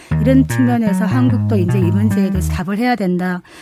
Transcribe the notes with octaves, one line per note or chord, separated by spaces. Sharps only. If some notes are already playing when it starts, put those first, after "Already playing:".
D#2
A#2
F#3
A#2
G#2
B2
G#2
G3
D#2